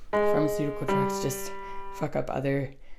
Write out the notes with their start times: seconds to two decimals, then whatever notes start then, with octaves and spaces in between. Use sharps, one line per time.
0.13 G#3
0.88 G3